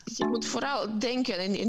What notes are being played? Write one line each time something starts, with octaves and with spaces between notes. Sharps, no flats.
A3 D4 F#4 G#5 C6 A6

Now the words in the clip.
Je moet vooral denken, in, in